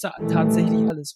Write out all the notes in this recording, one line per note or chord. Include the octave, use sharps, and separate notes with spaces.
A#2 D#3 E3 G3 A3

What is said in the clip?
da tatsächlich alles